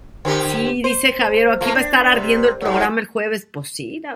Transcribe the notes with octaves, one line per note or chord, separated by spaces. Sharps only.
D3 C4 G4
C5
F3 A3 A#3
D4
C3
G#2 F#3